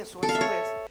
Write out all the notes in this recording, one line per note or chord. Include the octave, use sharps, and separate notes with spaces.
A4
F5
E5
C#5